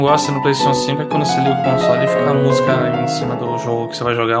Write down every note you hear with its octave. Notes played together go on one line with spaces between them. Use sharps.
D3 G3 C4 A5
B5
A#5
D3 F#3 B3 A5
C3 F3 A3 G#5
F#5
F5
D3 F3 G#3 E5
D#5
D#5
C5
B2 G#3 C4 C#5
B4
C5
C3 D#3 F#3 E5
F5
C#3 E3 A3 C#4
A#5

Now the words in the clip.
gosto no PlayStation 5 é quando você liga o console e fica a música em cima do jogo que você vai jogar,